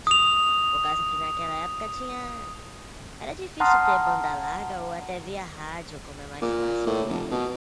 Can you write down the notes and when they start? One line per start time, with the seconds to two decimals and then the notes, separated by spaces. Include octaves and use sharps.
0.07 D#6 F7
3.60 F#5 A5 A#5 C6 D#6 F6
6.42 A#2
6.87 A2
7.09 F1
7.31 B2